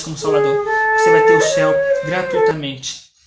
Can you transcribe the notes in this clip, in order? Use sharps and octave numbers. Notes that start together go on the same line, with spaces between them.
A4
G#4
A4
D#5
C#5
C5
A4